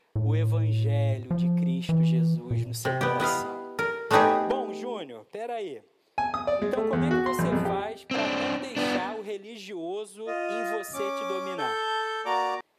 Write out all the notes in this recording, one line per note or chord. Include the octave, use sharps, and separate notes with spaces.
A2
F3
E3
A#2
C3
B3 G4
B3 E4 D#5 F5
A#4
A3 B3 C4 D#4 G4 G#4
G#5
D#6
D5
G#3
A3
E2
F#4
C6
A#1
F2
G4
C4 D4
B3 D4
F4 D#5
C#4 D6
A4 G6
A#3 F#4 D5 A#5 D6